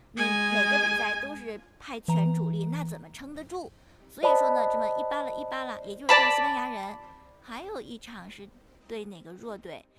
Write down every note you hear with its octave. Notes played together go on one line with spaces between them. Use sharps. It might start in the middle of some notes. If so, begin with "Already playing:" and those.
G#3 G#5
E3 A#5
C5 D5 D#5 A5 B5
D5 A5 B5